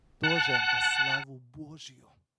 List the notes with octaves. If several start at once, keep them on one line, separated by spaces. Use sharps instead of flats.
F#5 A5 F#6